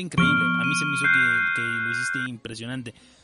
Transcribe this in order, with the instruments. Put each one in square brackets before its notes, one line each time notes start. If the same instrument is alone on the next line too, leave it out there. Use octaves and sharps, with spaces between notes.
[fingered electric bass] F3 B3 [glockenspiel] C#6 D7 [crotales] F6 G7
[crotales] D#7
[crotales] F#6 G6 D#7 [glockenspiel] C7